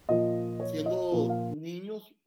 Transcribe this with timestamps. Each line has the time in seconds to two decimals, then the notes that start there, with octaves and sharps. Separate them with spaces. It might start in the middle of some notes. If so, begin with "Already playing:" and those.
0.09 A#2 F3 D#5
0.60 C#5
0.86 D#5
1.12 A#2 F3
1.29 F5